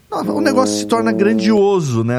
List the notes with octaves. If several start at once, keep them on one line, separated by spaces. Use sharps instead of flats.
G#2
A2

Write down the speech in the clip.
O negócio se torna grandioso, né?